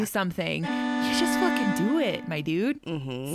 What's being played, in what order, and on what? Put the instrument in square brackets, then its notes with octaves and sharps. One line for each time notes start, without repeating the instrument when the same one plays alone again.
[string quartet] B3 D4